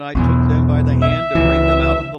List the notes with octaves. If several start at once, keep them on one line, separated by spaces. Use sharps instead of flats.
B1 E2
E5
C#2 E3